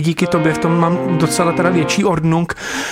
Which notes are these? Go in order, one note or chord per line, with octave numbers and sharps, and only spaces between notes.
F3
D#4
A#3
F3
F3
C3
D#4
A#3
D#4
C3
A#3
F3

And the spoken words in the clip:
díky tobě v tom mám docela teda větší ordnung.